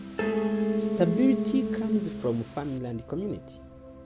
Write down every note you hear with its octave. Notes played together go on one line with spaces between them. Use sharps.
G#3 A3 G#4 A4